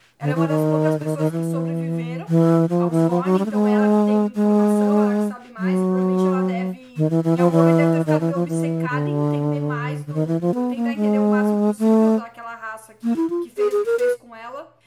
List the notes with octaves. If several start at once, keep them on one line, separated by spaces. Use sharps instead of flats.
D3
E3
D#3
D3
D#3
D#3
E3
E3
F3
E3
F3
F#3
G3
A3
G#3
G#3
F#3
D#3
E3
E3
F3
E3
D#3
E3
F3
E3
D3
D3
D#3
E3
F3
B3
A#3
G#3
A3
A#3
E4
F4
G#4
G#4
A#4
B4